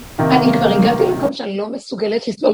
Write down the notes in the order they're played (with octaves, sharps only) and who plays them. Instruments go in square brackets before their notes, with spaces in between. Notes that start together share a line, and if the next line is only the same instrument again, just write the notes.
[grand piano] C3 D#3 [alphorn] A#3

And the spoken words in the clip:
אני כבר הגעתי למקום שאני לא מסוגלת לסבול.